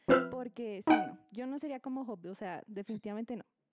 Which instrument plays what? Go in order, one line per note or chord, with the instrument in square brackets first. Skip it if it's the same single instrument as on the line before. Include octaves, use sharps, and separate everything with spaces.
[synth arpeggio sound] F3 C4 B4 E5 F6
D#4 F#5